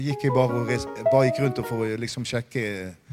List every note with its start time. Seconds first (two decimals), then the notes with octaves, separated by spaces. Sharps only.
0.10 G#4
0.29 B4
0.49 C#4
0.68 G#4
0.87 A#4
1.06 E5
1.25 D#4
1.44 F#4
1.63 A#4